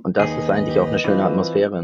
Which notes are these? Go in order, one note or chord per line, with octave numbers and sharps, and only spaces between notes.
D#2 D#4 G#4 B4 D#5
G4
E3 C4 F4